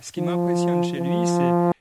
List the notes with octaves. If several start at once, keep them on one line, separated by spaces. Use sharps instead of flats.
F3
F3